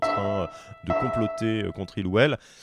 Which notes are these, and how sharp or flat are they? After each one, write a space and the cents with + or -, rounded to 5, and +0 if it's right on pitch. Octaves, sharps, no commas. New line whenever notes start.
E5 +0
E5 -5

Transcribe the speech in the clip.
train de comploter contre il ou elle,